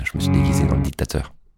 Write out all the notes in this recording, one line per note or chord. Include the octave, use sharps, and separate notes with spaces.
F#2 C#3